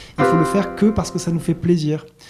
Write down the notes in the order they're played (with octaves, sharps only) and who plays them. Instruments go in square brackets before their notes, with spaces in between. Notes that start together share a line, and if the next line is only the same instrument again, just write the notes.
[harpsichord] C4 F4 G4 B4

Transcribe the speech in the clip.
il faut le faire que parce que ça nous fait plaisir.